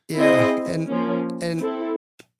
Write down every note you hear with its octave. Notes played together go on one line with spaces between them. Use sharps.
C4 E4 G#4 C5 D#5
F3 A#3 C#4
C4 E4 A4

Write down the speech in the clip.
yeah, and and